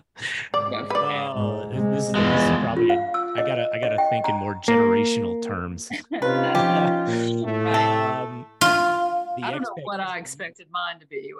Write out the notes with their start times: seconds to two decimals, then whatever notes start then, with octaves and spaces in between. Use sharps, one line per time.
0.54 G#2 D5
0.90 B4 D5
1.35 G#2
1.74 C3 G#3
2.15 E2 G2 F3 G#3
2.77 F4
2.90 F5
3.14 E6
3.38 D#5
3.83 D#5
3.98 G5
4.24 A#5
4.68 A#3
6.22 C3 C#4 D#4 F4 B4
6.55 F3 G4
7.07 A#2
7.45 A2 A3
7.74 A4
8.61 F4